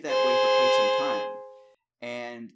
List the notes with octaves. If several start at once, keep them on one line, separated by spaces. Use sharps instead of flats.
G#4 C5